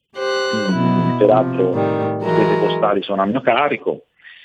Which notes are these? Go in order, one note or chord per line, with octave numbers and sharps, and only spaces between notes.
G4 C5 F#6
B2 E4
C3 F3
A2 D#3 G3
E3 F#3 G#3 A#4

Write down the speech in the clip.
mm, peraltro le spese postali sono a mio carico,